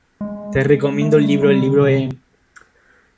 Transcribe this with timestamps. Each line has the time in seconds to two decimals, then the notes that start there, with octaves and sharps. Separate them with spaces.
0.21 G#3
1.01 A3
1.21 G3
1.42 G3
1.61 D3
1.82 C3